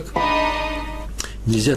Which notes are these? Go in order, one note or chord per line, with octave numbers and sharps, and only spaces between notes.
D4 D#4 D#5 B5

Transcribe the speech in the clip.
как нельзя